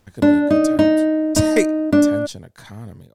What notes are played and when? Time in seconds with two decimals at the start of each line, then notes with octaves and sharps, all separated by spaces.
0.22 D4
0.50 D#4
0.79 D#4
1.36 D#4
1.92 D4